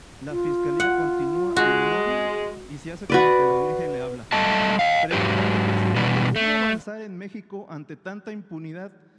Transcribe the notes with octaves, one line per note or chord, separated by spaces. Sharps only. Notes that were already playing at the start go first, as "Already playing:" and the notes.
F4
F#5
G#3 F#4
F#4 B4 D5
G3 A3 A4 D#5 A5
D#5 F5
G#2 F#3 G4 B4
B2 E3 G3 D4 B4
A3